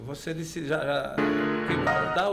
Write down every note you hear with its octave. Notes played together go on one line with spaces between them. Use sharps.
D3 A3 D4 F4 G#4 A#4
F2 B2 D3
D#5 F#5 A#5 D#6 F6 A#6